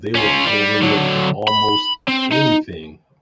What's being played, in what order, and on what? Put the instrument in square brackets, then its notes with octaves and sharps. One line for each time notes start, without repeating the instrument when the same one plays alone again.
[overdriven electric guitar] C#4 F4
G3
D3 F#3
B5
C4
D#4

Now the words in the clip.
they will overlook almost anything